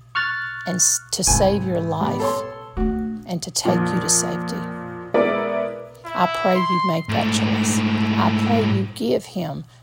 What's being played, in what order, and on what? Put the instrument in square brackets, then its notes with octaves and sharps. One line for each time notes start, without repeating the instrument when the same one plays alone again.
[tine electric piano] C#6 F6 F#6 A6
[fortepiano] C2 G#5 [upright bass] G#2 C3
[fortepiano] G3 B3
A4 C#5 C6
[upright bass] A3 D4 [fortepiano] F#4
[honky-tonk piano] F2 A#2
G#3 B3 E4 A#4 D5 E5
[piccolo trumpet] E4
C6
[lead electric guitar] G#2 A3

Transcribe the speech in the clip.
and to save your life and to take you to safety. I pray you make that choice. I pray you give him